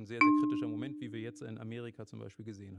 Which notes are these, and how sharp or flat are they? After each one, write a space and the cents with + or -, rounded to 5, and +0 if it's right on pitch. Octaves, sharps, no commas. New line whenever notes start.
D4 +30